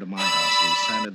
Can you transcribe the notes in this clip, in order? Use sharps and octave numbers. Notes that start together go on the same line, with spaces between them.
D5 B5 E6